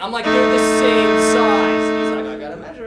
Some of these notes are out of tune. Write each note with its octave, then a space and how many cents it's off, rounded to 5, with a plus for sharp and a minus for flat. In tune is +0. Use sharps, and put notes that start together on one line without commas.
A3 +0 D#4 -5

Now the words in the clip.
I'm like, they're the same size. And he's like, I gotta measure